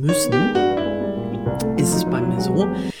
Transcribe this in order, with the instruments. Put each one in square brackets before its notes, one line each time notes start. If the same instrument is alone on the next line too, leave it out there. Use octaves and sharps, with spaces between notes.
[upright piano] D#3 [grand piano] C#5
[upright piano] B3
[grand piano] G4
[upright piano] G#3
[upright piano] G2 [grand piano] F#4
[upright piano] G2
[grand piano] E4
[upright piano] G#3
G3
A#2
A#2
C2
A3
F3
[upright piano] F#3 [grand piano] D#4
[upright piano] F#3
[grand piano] E4
[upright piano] F#3
[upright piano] G#3 [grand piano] F#4
[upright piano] E2
[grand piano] G4
[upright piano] C4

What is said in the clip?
müssen, ist es bei mir so,